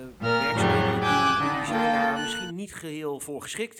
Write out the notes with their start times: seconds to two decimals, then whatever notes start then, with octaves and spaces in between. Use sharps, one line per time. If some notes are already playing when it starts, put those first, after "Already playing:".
0.21 A#2 A#4 F6
0.55 F2 A2 C#3 F#3 G3
1.03 G5 G#5 D6 E6 F#6 G#6
1.40 D3 D#4
1.69 A#3 F4 A4 G5
2.15 F#6